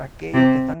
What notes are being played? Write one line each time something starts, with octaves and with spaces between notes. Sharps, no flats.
C3